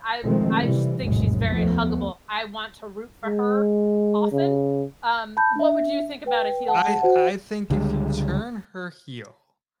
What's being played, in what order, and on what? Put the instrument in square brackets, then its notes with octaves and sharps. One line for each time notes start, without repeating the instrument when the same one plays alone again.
[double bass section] B2 D#3 F3 G#3 A3 C4
C3 E3 G3
F1 A#1 F#2 A2 G#3
D#2 F3 A3 B3
[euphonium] G#3
C#3
[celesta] A5 B5 G6
D4 E5
B4 G5
F#5 A5
F#4 C5 F#5
[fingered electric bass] C#2 D3 G3 G#3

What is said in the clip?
I I think she's very huggable. I want to root for her often. Um, what would you think about a heel? I, I think if you turn her heel,